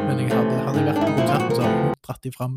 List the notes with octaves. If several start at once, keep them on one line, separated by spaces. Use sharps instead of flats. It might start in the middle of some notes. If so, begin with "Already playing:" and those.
Already playing: G2 D#3 G#3 C4
C3 E3 A3 C#4
G#2 D#3 G#3
D4
E4
D#4
A#2 F3 G#3 E4
F4
G4
F#4
A#4
E2 C3 F3 A3 B4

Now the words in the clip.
Men jeg hadde, hadde jeg vært på konserten, så hadde jeg nok dratt de fram